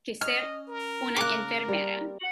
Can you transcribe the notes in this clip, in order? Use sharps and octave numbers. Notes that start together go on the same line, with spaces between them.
C#4 D#5 F6
A#4
C#3 A#3 D6 F#6
G3 C4